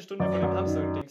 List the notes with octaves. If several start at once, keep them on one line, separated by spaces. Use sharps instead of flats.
F#2 D5
F#2
D#3